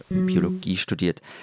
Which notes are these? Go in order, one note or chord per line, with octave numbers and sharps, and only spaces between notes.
F#3